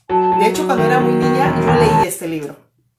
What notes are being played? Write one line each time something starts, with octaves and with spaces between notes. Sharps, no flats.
F#3 A5
F#3
F#3
D#3
F#3
D#3
E1 G5
D#2
A5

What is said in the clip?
De hecho, cuando era muy niña, yo leí este libro.